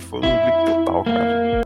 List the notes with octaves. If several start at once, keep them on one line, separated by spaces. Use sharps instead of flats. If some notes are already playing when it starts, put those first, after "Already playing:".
E4
A#3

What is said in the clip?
foi um blip total, cara.